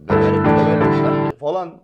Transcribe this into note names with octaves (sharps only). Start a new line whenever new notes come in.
G2 D3 A3 E4 A4
A2 E3 A3 D4
D3 G3 E4 A4 D5